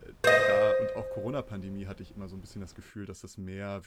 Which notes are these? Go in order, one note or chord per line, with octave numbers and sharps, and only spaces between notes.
C5 D#5